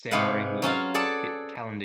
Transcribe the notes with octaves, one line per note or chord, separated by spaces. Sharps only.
G#2 C3 G#3 B4 F5 F#5
F#3 C#4 F4 F5
G#4 A4 D5 F#5 A5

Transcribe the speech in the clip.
souring the calendar